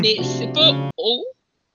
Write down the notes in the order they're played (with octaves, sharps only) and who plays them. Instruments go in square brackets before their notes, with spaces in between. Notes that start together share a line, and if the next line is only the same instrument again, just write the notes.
[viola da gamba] C3 [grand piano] F3 A3 D4 F#4
[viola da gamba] C#3 [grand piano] F3 A3 D4 F#4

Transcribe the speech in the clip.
mais c'est pas haut.